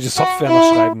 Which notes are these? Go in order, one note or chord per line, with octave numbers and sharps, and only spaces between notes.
F#4
E4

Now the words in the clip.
die Software noch schreiben